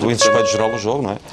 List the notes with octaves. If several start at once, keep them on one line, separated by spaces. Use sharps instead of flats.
C#5